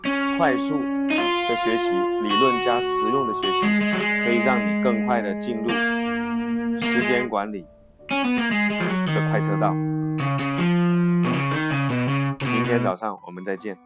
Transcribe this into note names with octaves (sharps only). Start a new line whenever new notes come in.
C#4
D#4
F4
F#4
F#4
G#3
G#3
F#3
G#3
A#3
A#3
G#3
C#4
B3
A#3
G#3
G#3
F3
F#3
D#3
C#3
C#3
F3
B2
C#3
D#3
C#3
B2
C#3
C#3
B2
B2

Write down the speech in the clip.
快速的学习，理论加实用的学习，可以让你更快的进入时间管理。的快车道，明天早上我们再见。